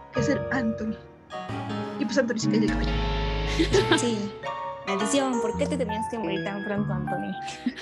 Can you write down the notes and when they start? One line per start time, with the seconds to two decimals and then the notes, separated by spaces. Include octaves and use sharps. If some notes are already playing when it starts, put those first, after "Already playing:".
0.14 C#2 F#2 A#4 D5 D#6 G#6
1.30 F#3 D#5 G#5
1.49 A2 G3 C#4
1.70 G#3 D#4 G#4 A4
2.42 C#3 G#3 A#3 D#4
2.68 G#1 C#3 A6
2.88 C#4 A4
3.73 B2 A3 A4
4.43 C#5 D5 F5 A#5 C#6 D6
4.88 G4 E5 F#5 B5 C#6 D6
4.99 C#4 A#4 F5 D6
5.33 A#4
5.54 F2
5.89 A5
6.24 E3
6.36 G#6
6.78 D2
7.07 G5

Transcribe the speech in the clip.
Que es el Anthony. Y pues Anthony se cae del caballo. Sí. Maldición, ¿por qué te tenías que morir tan pronto, Anthony?